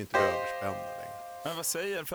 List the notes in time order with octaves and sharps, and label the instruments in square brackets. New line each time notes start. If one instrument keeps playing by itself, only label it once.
[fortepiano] G4 C5 D#5 [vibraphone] F5